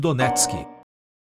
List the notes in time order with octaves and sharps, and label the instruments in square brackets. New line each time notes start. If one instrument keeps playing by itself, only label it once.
[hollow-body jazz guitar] B1 A#3 D4 D5 F#5 C6